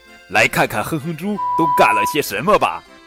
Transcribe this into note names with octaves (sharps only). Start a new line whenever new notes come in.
B5